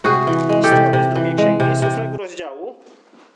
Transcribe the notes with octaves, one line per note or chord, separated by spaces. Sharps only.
C3 F#4 G#4
E3
G#3
G4 A4
C3
C3
E3
G#3
C3
C3